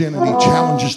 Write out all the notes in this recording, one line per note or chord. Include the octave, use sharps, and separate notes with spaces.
G3
F4
A3
B3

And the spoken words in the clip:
in and he challenges